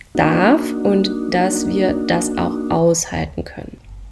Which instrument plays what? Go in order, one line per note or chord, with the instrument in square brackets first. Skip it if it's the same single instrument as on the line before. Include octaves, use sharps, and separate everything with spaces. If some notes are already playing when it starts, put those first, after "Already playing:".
[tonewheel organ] A#3 D4 D#4 F#4